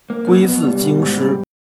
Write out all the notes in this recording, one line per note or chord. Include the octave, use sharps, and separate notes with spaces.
A#3
B2 B3
B3
G3
B2
G#2
G3